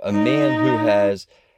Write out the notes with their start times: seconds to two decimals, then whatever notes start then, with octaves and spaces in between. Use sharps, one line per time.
0.11 D#4